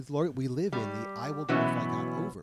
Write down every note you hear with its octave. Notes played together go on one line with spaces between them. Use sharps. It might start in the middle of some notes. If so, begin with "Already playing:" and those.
G3
B2 E3 F#3 B3 C#4 E4